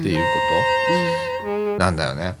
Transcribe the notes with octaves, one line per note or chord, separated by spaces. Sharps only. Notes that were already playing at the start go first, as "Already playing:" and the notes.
C5 A#5
G#3